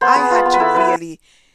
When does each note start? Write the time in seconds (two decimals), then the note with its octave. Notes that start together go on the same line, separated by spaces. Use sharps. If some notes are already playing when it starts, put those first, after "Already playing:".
0.01 B3 C5
0.16 B3 G#4
0.30 B3 F4
0.45 B3
0.54 B4
0.60 E4 A4
0.75 E4 B4